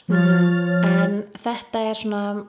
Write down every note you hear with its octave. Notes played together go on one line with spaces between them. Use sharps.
F3 C#5 F6 A6